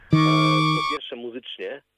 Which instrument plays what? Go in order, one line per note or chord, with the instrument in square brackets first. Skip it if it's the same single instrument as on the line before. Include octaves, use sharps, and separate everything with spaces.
[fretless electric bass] D#3 [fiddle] C#6 D6